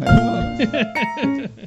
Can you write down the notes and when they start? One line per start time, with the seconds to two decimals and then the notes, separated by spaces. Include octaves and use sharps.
0.06 A#2 F5 F6
0.74 E5
0.95 A#5 C#7
1.23 C#4